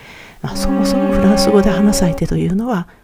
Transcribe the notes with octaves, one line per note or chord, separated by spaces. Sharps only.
G3 C#4